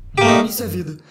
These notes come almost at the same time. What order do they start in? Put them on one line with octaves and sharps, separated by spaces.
G4 A#3 A3 D#4